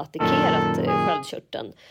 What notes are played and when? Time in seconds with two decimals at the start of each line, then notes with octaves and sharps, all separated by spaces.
0.20 F#2 A#2 D#3 A4
0.87 G#4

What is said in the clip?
attackerat eh, sköldkörteln